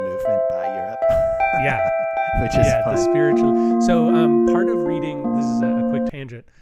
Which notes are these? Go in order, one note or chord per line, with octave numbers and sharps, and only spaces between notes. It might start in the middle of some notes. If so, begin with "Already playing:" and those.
Already playing: C5
E5
G5
E5
G5
E5
G5
E5
F4
A#3
A#3
F4
C5
D4
A#3
C5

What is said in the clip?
movement by Europe Yeah. which is yeah, fun the spiritual. So, um, part of reading this is a, a quick tangent.